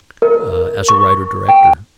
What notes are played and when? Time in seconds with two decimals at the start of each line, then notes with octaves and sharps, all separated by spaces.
0.22 A#4
0.88 C#6
1.48 G5